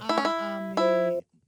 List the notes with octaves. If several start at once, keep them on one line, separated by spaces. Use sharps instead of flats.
E4
C#4
E4
E4 F4 C5 E5